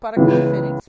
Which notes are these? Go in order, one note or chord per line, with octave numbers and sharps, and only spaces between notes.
C#2 C#3 E3 B3